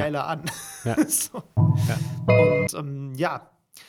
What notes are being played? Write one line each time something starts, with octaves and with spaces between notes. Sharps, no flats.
G#2 B2 D3 E3
A2 F#3 B4 D#5 C7 D#7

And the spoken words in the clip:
geiler an. Ja. so. Ja. Und ähm, ja.